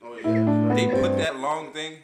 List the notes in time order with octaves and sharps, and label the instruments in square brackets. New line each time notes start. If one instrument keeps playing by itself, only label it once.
[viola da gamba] A2 [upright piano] E4
[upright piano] D4
B3
[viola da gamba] G2 [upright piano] C4